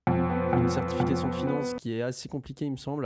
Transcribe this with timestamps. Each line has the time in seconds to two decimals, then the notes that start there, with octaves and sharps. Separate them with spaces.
0.07 F2
0.30 B3
0.53 F2
0.77 B3
1.00 F2
1.23 B3
1.47 B3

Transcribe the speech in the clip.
une certification de finance qui est assez compliquée, il me semble.